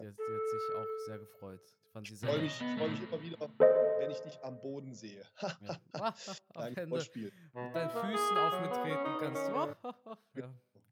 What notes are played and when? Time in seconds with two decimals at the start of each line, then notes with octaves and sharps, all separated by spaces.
0.18 A4
2.23 C3 C#5
2.40 D#5
2.60 B3
2.77 A#2 A3
3.60 A4 C5 D#5
7.55 B2
7.74 E4
7.94 A#3
8.13 G#4
8.36 G#4
8.52 F#3
8.70 B3
8.89 C#4
9.05 D#4
9.20 D#3
9.35 C#4
9.53 D3